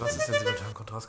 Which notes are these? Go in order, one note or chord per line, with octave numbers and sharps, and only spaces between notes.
D5
D#5
D5
B4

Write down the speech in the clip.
Was ist denn Simultankontrast?